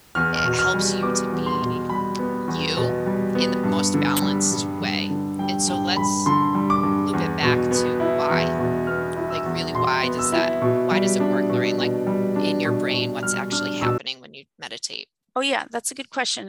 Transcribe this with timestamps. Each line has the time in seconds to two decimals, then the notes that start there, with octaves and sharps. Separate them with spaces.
0.15 E2 F6
0.36 F6
0.44 B2
0.59 F6
0.74 G3
1.03 B3 D6
1.32 E2
1.46 C6
1.61 B2
1.89 G3 B5
2.19 B3
2.48 E2
2.77 B2
3.06 G3
3.35 B3
3.64 G2
3.94 D3
4.22 G3
4.52 G2
4.80 G2
5.10 D3
5.39 G3 G5
5.68 G2 G5
5.97 G2 B5
6.26 D3 C6
6.55 G3
6.70 D6
6.83 G2
7.13 E2
7.43 B2
7.71 B3
8.00 E4
8.30 E2
8.59 B2
8.87 B3 F6
9.17 E4
9.30 E6
9.46 E2
9.74 B2 C6
10.03 B3
10.19 E6
10.32 E4
10.62 B2
10.91 G3
11.20 D4
11.50 B2
11.78 B2
12.07 G3
12.36 D4
12.65 B2
12.94 B2
13.23 G3 F6
13.52 D4 F6
13.81 B2 E6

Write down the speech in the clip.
it helps you to be you in the most balanced way. And so let's loop it back to why like really why does that why does it work lorraine? Like in your brain what's actually happening when you meditate Oh, yeah, that's a good question.